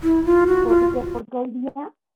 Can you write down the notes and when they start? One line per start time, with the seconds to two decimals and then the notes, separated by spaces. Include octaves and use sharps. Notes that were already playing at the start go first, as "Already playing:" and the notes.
0.04 E4
0.25 F4
0.47 F#4
0.68 F4